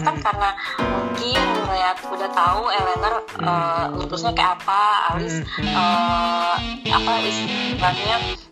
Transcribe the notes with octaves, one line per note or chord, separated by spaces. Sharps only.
F#2 A#2 B3 F4
F#3 C#4 D#4 B4 D#5 C6
A4
B3 C#4
F4 A4 C#6 D#6
G2 A#4
D3
E3
G#3 F#5
A#3
A3 E4
G#3 B3
A#2 C#3
F#4 A#4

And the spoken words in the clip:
kan Hmm. karena mungkin ngeliat udah tahu Eleanor eh, lupusnya kayak apa Alis Hmm, hmm. eh, apa istilahnya